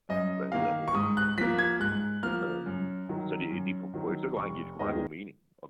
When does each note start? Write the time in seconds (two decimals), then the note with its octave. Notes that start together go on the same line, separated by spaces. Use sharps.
0.09 F#2 D#5
0.52 D#3 A#3 D#4 F5
0.88 C#6
0.95 G#2 D#6
1.17 F#6
1.38 F3 A#3 B6
1.58 G#6
1.80 G#2 F#6
2.23 F3 A#3 F6
2.66 F#2
3.09 D#3 F#3
3.51 F#2
3.94 D#3 F#3
4.36 F1 C#6
4.79 D#2 D#3 G#3 B3 D#5